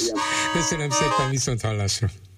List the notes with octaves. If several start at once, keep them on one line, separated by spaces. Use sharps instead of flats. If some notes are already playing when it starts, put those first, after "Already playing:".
D#4 C#5 B5
D#4 D5 A#5
G#4 C5